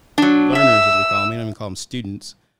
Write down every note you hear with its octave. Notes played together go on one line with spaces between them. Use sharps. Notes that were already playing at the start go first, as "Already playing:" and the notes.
F#3 D4
E5 E6